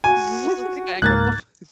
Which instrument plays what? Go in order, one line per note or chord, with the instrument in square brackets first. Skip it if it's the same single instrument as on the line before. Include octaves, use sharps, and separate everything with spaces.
[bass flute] F#4 [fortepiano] G#5
[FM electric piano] C#2 G#2 [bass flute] A#3 [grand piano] F#6 G#6 A6